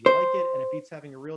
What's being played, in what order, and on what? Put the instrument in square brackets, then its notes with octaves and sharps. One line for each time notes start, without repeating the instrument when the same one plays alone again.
[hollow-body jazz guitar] C5